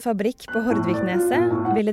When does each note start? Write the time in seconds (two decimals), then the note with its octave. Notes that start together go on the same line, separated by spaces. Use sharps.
0.48 F#6
0.70 A2
0.94 D5
1.12 F4
1.32 A#2
1.51 A2
1.65 F#5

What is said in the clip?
fabrikk på Hordvikneset ville